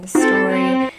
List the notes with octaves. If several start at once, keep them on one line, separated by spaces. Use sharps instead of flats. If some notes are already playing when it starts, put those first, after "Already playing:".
C4 D#4 F4 F#4 A4
C4